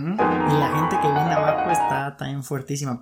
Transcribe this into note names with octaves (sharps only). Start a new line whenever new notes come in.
F2 D#3 G#3 B3 G#5
A#5
B5
C#6
B5
G#5
G#5
F#5
F5
D#5
D#5
F#5
G#5
A#5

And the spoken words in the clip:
Y la gente que viene abajo está también fuertísima.